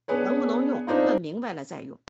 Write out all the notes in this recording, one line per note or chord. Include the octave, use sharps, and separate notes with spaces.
B3 D4 G#4 B4 C#5
C4 D4 D#4 F4